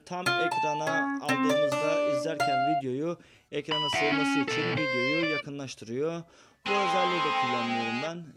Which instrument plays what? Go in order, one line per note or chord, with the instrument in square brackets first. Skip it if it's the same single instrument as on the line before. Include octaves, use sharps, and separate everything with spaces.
[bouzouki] F4
A5
C#4
C4
D5
D4
F5
[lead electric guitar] B5
E4 F#5
C#4
B2 A4
C5
D5
[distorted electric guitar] G#3 [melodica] C4 [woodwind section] A4 B5 C6 [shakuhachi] G5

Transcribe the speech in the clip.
Tam ekrana aldığımızda izlerken videoyu ekrana sığması için videoyu yakınlaştırıyor. Bu özelliği de kullanmıyorum ben.